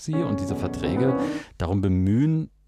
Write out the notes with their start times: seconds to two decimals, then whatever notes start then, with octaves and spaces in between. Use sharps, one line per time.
0.13 E1 D#2 C#3 C#4
0.48 E2 B2 F#3 A3
0.84 G1 F2 C3 E3 C4
0.96 B3
1.08 C#4
1.19 D#3 D4